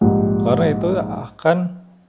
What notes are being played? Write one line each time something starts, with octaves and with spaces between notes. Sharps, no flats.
A#1 G#2 G3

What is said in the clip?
Karena itu akan